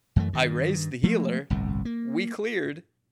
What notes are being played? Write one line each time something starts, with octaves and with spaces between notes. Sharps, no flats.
F#2 E3 A3
G2 D#3
F3 A3 A#3
G1 C2 A2
A#3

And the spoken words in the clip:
I raised the healer. We cleared,